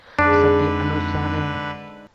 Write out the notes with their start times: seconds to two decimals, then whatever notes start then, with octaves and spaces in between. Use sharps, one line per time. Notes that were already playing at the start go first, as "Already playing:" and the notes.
0.19 F2 G#2 D3 D4 B4 D5